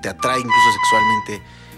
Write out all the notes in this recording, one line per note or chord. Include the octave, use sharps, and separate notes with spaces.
D6
B5
B5